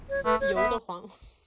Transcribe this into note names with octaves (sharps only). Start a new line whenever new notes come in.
C#5
A3 B4
C#5
B3 E5